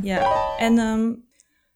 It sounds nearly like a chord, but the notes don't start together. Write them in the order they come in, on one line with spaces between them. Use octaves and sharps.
C#5 G5 B5 D#5 A5